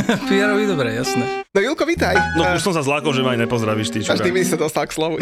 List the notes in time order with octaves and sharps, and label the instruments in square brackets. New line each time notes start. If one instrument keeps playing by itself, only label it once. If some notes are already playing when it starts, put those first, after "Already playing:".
[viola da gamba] C4
G4
[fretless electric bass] E2
[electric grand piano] G#5 [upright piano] F#6
[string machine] A#3 G4 C#5
F3 F#3 B3 F#4 F5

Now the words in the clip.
PR robí dobre, jasné. No Julko, vitaj. No už som sa zlákol, že ma aj nepozdravíš, ty čurák. Až ty by si sa dostal k slovu.